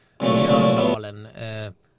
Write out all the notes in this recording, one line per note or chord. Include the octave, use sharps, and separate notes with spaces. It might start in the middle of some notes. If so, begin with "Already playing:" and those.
C2 A#2 F#3 A3
C2 A#2 F#3 A3
F#3 B3